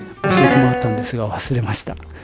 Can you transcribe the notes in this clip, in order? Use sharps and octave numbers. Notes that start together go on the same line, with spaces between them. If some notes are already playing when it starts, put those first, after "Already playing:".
G3
F#3
F4
C#4
B3